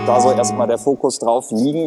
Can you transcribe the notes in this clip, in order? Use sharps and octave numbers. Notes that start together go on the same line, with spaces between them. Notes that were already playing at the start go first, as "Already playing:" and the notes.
Already playing: A2 G#3 D#4 F#4
F#5